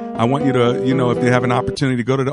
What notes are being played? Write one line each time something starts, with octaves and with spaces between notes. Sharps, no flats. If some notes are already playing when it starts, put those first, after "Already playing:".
Already playing: G#3 A#3
A#3
B3
G3
E3
B3
G3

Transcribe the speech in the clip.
I want you to, you know, if you have an opportunity to go to the